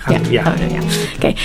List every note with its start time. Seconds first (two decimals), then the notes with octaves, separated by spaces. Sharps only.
0.08 D3 E3
0.45 D#3 F3
0.57 E3 F#3
0.70 F3 G3
0.81 G#3 A#3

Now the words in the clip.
Gaan Ja, doen, ja. gaan we doen, ja. Oké.